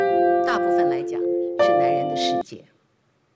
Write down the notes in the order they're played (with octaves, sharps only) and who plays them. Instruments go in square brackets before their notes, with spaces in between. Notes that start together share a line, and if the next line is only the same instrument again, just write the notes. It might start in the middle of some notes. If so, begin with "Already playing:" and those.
Already playing: [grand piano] G4 [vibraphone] C5 F5
[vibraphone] F4
F4
A4
C5
[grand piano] D5 [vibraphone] F5
[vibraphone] C4